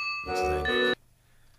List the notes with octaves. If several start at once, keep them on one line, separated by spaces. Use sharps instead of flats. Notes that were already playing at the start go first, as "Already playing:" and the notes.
Already playing: D6
F#2 D3 F#3 B3
F#2 D3 F#3 B3 A6